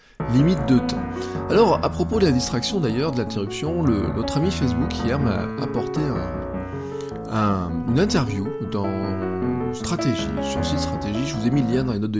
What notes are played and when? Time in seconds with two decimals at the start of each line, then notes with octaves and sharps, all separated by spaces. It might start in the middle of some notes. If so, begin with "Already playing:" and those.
0.20 B1
0.39 B1
0.58 A1
0.77 B3
0.97 F#2
1.16 F#4
1.35 F#1
1.54 F#1
1.73 E2
1.93 E2
2.12 A1
2.31 C#4
2.50 A1
2.70 B3
2.89 F#1
3.08 C#4
3.27 A2
3.47 F#4
3.66 E2
3.85 E2
4.04 B1
4.23 C#4
4.42 E2
4.61 B3
4.81 E1
4.99 E1
5.20 A2
5.38 A2
5.58 C#3
5.76 F#4
5.96 B1
6.15 B1
6.34 F#2
6.54 F#2
6.73 C#3
6.92 A4
7.11 A1
7.30 A1
7.49 F#2
7.69 B3
7.88 E1
8.07 B3
8.26 C#3
8.45 A4
8.65 A2
8.84 E4
9.03 F#2
9.22 F#4
9.42 B2
9.60 A4
9.80 A2
9.99 E4
10.19 C#2
10.37 C#4
10.57 E2
10.76 C#4
10.95 B1
11.15 E4
11.34 A1
11.53 A1
11.72 C#2